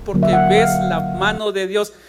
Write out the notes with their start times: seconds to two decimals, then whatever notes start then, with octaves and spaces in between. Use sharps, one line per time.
0.14 D3 F#3 A#3
0.23 E5
0.33 F#5
0.57 F5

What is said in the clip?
Porque ves la mano de Dios,